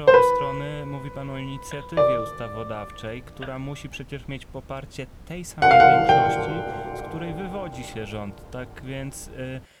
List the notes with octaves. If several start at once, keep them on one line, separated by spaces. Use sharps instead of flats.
C5
B4
D5
F#5
F5
F#5
G5